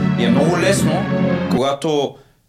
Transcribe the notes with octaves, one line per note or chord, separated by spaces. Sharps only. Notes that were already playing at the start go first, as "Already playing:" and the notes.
Already playing: F#2 D3 F#3 A3 E5
E2 C3 E3 D5
F2 C#3 F#3 A3 C#5
F#2 C#3 F3 G#3 C5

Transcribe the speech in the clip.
И е много лесно, когато